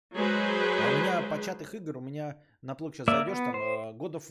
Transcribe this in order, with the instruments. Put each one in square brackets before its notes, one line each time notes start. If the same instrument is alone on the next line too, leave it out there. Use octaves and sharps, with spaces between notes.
[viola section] F#3 G#3 G#4 B4 C5
[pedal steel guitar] A#3 D5 E5
B3
C5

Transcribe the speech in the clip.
А у меня початых игр, у меня на плог сейчас зайдешь, там э, God of